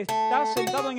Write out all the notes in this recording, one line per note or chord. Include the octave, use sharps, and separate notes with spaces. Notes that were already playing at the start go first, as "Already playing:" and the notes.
A3
F#4
F#4
G#4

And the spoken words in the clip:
está sentado en